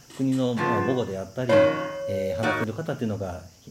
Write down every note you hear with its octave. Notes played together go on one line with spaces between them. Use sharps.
F2 C#3 F3 B3
F2 D#3 F#3 A#3 C#4 C#5
D#3 A#3 D#4 F#4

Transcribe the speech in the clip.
国の母語であったり、えー話せる方っていうのが